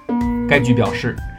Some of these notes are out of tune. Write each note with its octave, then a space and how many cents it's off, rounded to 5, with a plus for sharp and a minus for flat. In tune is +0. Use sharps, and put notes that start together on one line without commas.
A#3 +45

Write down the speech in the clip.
该局表示，